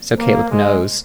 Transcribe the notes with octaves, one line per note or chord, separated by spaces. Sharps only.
A#3
G#3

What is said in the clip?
So Caleb knows